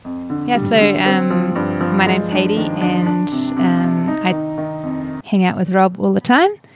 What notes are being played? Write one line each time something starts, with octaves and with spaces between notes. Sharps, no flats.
F2
D3
G3
D3
C4
F3
G2
F3
G#3
D4
D#3
D4
D4
C3
C3
C3
D#4
D#3
D#3
F2